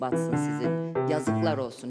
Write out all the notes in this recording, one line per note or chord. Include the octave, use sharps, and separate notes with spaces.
E3
D3
E3
C3
A2